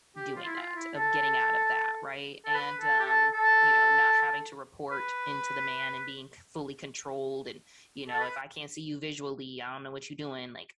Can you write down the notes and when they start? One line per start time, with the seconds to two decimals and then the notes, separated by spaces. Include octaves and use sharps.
0.16 G4
0.36 F4
0.46 E4
0.55 F4
0.76 E4
0.95 A4
2.45 A4
2.54 B4
2.80 A4
3.00 G4
3.06 A4
3.34 A4
4.92 B4
8.09 A4
8.20 B4